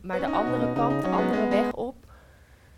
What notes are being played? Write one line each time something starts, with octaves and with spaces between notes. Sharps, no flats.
B3
C#4
D#4
F#4
B2 D#4
D#4
C#3 D#4
D#4
F#3 C#4
G#3
B3
G#3 B3
G#3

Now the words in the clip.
Maar de andere kant, de andere weg op,